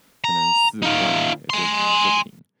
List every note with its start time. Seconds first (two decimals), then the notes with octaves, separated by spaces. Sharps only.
0.24 A#5
0.82 D#4 F4
1.50 G#5 C6